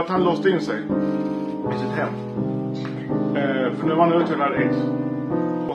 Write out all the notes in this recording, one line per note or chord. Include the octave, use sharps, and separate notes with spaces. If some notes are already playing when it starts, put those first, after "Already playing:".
D#3 G#3 D4
D3 G3 C4 D#4
B2 G#3 B3
C3 D#3 G3
C3 D#3 G#3 D4
F3 G#3 C4 D#4
C3 D#3 B3 D4
F3 B3 D#4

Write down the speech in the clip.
att han låste in sig. I sitt hem. Eh, för nu var han ute aids. Och